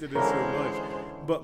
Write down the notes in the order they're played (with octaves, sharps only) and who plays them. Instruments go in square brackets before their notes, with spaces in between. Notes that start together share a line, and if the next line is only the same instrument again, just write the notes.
[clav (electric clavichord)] D3 E3 C#4 [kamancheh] G#3 C5 [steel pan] A#4